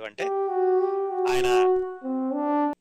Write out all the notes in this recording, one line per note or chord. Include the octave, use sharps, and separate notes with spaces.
G4
F#4
G4
F#4
F#4
C4
D4